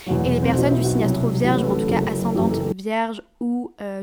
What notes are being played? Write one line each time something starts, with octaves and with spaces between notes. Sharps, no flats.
E2 B2 F#3 F#4
C4
B1 B2 F#3 D#4
E4
F#4
C2 C3 F#3 G4
A1 A2 F#3 F#4
B4
A4
F#1 F#2 F#3
F#1 F#2 E3 G4
A4